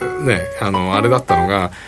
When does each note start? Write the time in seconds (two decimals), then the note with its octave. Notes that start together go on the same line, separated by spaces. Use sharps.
0.01 F#4
0.36 C#5
0.74 B5
0.93 C#4
1.29 G4